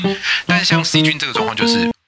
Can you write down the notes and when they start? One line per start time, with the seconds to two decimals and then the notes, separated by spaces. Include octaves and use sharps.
0.04 G3 G4
0.49 F3 F4
0.72 E3 E4
0.94 D#3 D#4
1.35 A#4
1.39 A3 A4
1.61 A#3 A#4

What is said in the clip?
嗯 但是像 C 君这个状况就是